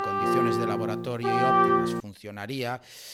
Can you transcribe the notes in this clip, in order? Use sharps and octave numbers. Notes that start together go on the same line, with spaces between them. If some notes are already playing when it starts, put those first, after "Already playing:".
Already playing: G4
A#2 F3
A#2 F3 G4